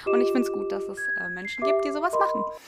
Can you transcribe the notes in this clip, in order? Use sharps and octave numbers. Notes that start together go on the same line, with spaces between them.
F4 G4 D#5 D6 E7
G#6
C7
G4 E5 D6
A#4 D#5 B5 C6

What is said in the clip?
Und ich finde es gut, dass es äh, Menschen gibt, die sowas machen.